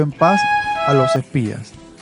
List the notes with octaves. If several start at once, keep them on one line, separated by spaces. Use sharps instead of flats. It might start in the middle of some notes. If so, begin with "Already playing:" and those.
G#5
E5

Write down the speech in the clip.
en paz a los espías.